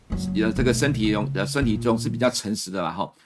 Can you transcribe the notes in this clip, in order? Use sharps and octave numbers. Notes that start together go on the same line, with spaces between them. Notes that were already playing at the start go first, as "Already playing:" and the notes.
F#1 F#3
B1 A3
C#3
A#2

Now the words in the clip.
呃，这个身体中呃身体中是比较诚实的啦哈。